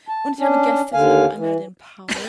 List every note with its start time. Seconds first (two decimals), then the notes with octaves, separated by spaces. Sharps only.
0.08 A5
0.39 C#4 D4
0.94 D#2 D3 F5 G#5
1.36 E3